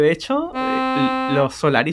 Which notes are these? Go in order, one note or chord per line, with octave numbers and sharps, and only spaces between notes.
C4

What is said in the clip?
de hecho, eh, los Solari